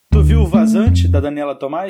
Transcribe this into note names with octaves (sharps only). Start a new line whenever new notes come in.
D2
A3
F2